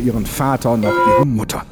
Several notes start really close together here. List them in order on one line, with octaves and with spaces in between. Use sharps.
C5 F4 B5